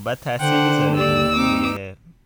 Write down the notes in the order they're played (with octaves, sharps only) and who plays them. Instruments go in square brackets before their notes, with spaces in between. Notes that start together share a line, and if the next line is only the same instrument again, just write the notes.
[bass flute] D3 [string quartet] D4 C5 [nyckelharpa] F#5 G5
[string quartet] D#2 E6 [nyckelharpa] G4 D5
[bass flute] C4 [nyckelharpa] D#4 D6